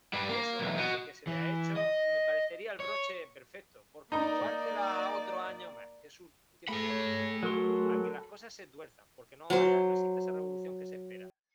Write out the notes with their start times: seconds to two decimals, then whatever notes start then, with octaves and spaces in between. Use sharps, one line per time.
0.13 G2 G3
0.29 A#3
0.59 B1 E2
0.79 F#4 D#5
1.27 E3
1.76 D#5
2.80 C#5
4.12 A#3 D#4 D5 A#5
6.68 A3 G#4 A4 B5
6.89 C#5
7.43 F#3 F#4 A#4 C6
9.50 F#3 C5